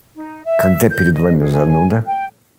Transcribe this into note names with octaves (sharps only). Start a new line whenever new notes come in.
D#4
E5
G6
D#5
G#4
G#5
G5